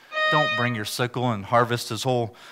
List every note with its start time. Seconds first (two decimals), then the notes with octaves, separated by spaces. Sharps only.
0.13 D#5